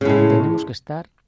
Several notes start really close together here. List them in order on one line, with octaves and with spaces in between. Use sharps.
C#3 A2 G#3